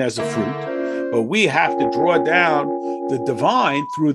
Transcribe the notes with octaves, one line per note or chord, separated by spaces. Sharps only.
D3 A3 A#3 E4
C#4 F4 C5 D5
C#4 F4 A#4 C#5 G5 G#5
B5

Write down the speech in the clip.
as a fruit, but we have to draw down the divine through